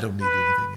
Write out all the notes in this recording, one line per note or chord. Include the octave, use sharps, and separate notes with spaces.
B4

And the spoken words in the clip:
don't need anything